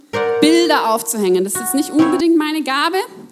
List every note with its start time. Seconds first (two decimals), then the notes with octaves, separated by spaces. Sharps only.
0.13 A#4 C5 D5 F#5
1.55 F#4
1.99 C4 C#4 E4 C5 C#5